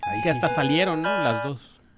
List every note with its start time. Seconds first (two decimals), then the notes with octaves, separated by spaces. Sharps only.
0.03 G#5
0.44 B4 G#5
1.04 D5 G#5 B5 F6 G6